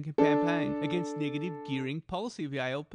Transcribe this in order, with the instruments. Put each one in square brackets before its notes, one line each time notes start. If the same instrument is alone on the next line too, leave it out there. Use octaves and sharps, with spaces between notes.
[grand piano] D4 A4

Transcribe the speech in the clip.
campaign against negative gearing policy of the ALP.